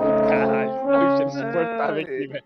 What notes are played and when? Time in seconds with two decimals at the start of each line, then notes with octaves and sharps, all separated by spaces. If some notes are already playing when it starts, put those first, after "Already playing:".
Already playing: C#3 A3 C4 D#4
0.38 C4
0.85 C#3 C#4